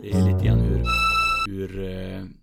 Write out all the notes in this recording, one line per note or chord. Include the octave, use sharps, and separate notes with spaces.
F#2
A#1
E6